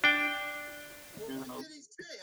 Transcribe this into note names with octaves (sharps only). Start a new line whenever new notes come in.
D4 G5